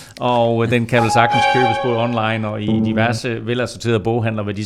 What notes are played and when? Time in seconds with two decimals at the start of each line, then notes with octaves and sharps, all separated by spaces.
0.98 G#5
1.31 C#5 G5
2.68 A2